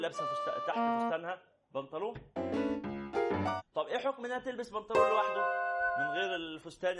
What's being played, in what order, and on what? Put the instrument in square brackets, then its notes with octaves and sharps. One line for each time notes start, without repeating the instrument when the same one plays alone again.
[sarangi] D5
A#3
[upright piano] F#2 C4 E4
A3 C#4 D4 B4
C#2
F4 G4 G#4 A#4 F5
F#1 G2
E5 F#5 A#5 D6
[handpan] G4 D#5 [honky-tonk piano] C5
[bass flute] F5 [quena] F#6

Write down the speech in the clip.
لابسة فست... تحت فستانها بنطلون. طب إيه حكم إنها تلبس بنطلون لوحده من غير الفستان